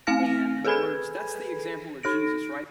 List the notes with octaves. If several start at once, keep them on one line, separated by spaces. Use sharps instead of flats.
A3 C4 F5 G#5 F6 A#6
G#4 A4 B4 G#5 B5 G#6
D#4 A4 A#6 D7